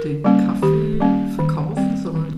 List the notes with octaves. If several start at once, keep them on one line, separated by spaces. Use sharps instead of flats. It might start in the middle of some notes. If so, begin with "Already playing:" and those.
Already playing: A#4
G3 A#3 C#4
D#3 G4
G3 A#3 C#4
D#3
G3 C4
D#3